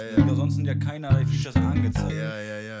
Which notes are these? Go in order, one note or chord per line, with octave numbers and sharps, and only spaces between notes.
G#2 D3 C#4 D4
D2 A#2 D3
F2 D#3 C4
G2 B3
G1 G2
D#3